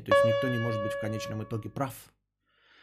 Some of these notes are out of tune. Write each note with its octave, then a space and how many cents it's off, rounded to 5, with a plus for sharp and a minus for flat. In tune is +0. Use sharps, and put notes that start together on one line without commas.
C#5 +20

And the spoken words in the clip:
То есть никто не может быть в конечном итоге прав.